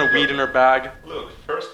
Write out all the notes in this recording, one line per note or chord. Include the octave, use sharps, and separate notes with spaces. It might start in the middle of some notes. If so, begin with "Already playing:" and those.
Already playing: G#6